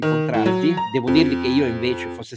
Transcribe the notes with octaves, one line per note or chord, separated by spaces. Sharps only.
D#3
A2
F#3
A#5
F2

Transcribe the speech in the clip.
i contratti. Devo dirvi che io invece, fosse